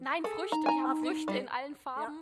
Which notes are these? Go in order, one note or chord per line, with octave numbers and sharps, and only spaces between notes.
G#4 A4
D#4 A#5
G#5 A#5
G3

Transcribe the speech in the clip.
Nein, Früchte. Die haben Ah, Früchte. Früchte. in allen Farben.